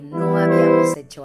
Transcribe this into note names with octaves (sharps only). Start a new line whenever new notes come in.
E3 G3 B3 E4
C5